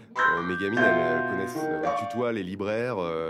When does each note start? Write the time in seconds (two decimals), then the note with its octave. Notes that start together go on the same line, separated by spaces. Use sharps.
0.16 B5 C6 E6 F#6 G6 A#6
0.37 D6
0.76 B2 F4 E5 G6
1.55 D#3
1.83 D5 F5 C#6